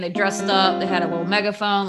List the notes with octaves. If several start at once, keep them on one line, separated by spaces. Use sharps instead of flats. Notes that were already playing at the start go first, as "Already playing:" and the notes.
G#3 F4
G3
C4
F4
G3 C#4
G3